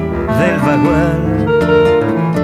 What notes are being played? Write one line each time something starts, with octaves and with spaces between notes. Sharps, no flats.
C#2
A3
G3
D4
G#2
A#4
A#4
A2
E3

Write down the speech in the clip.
del vagual